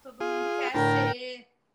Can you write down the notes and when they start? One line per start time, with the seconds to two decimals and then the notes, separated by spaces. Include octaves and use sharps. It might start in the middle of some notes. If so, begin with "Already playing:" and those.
0.20 F4 G#4
0.74 A2 D3 A#4 G5 A5